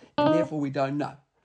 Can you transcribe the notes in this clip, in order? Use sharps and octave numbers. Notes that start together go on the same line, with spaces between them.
D4
D#4